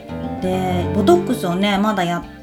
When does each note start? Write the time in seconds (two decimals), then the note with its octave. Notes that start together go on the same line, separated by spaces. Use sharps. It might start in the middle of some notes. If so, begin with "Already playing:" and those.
0.09 E2
0.23 C4
0.38 F#2
0.53 C#3
0.68 F#2
0.82 D3
0.97 G3
1.12 D3
1.26 D#2